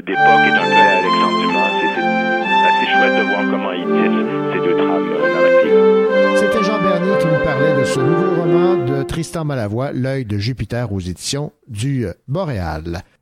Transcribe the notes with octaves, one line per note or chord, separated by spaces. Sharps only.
D3 A3 D4 G5
D3 G3 C4 A5
F3 A3 C4 C6
G3 C4 A5
F3 A3 C4 G5
G3 C4 A5
G3 C4 G5
G3 C4
F3 A3 D4 G4
D3 G3 D4 A4
G3 D4
F3 C4 C5
G3 C4 A4
G3 D4 C5
G3 D4 D5
D3 G3 C4 C5
D3 G3 C4
D3 F3 D4 G4
F3 C4 F4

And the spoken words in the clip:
d'époque est un peu à la Alexandre Dumas. C'est assez chouette de voir comment il tisse ces deux trames euh, narratives. C'était Jean Bernier qui nous parlait de ce nouveau roman de Tristan Malavoie, L'œil de Jupiter aux éditions du Boréal.